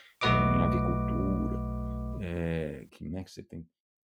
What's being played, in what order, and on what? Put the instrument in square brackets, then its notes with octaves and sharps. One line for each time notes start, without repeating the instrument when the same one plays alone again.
[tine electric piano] B1 A3 F#4 B4 D#5 D6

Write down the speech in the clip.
em avicultura, é, que, né, que você tem